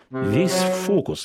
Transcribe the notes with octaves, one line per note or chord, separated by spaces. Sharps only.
C3
C3
F#3
F#3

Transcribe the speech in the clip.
весь фокус,